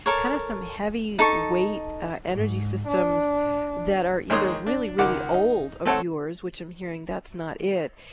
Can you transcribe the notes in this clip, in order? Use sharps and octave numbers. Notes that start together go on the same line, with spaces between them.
A4 A#4 C#5
D#4 A4 A5 C#6
G#2
D4
D#2 G#3 D#4 C#5 C6 D#6
D4
C#2 D#3 F#5 D6
D#4
A3 C4 A4 C#5 F#5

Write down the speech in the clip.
kind of some heavy weight uh, energy systems that are either really, really old of yours, which I'm hearing that's not it.